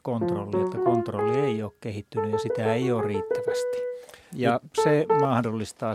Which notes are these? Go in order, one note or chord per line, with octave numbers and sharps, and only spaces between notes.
F3
F#3
F#4
F4
G#4
A4
A4
B4
A4
F#4
G#4
A4
B4
B4
A4
A4